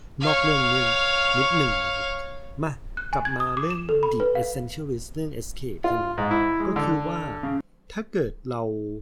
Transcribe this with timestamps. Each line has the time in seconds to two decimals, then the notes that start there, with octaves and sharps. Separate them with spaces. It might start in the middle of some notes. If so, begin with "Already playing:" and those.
0.22 C#5 F5
2.97 F#6
3.13 G#5
3.25 G#6
3.40 D#6
3.57 D6
3.70 E7
3.89 A4
4.03 B5
4.20 B4
4.35 F5
5.84 F4
6.18 G#2
6.31 E4
6.60 G#3
6.76 D3
7.43 C#3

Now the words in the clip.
นอกเรื่องนึงนิดหนึ่งนะครับมากลับมาเรื่อง the essentialist เรื่อง escape ใช่ไหม ก็คือว่าถ้าเกิดเรา